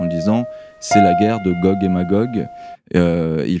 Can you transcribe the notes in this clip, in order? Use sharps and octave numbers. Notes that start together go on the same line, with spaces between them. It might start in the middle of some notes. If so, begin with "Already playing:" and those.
Already playing: D#5
F5